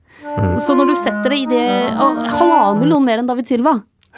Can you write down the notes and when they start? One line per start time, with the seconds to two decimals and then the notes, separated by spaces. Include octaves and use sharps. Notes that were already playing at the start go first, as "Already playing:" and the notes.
0.21 D4
0.67 F4
0.99 G#3
1.46 D#4
1.66 G3
1.80 A3
1.96 D#4
2.15 A#3
2.31 D4
2.73 E3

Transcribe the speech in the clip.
Så når du setter det i det Halvannen million mer enn David Silva.